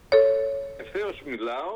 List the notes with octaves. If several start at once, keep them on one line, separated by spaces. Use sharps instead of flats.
A4 C#5